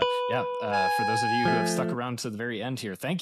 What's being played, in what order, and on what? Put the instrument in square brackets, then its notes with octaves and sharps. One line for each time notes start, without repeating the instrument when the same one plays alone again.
[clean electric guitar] B4
[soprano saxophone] G#5
[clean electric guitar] F3 A3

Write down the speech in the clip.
yeah, for those of you who have stuck around to the very end here, thank